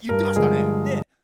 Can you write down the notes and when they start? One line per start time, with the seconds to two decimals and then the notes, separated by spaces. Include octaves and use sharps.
0.09 G2 A#4
0.36 D3 F3 G#3 G#4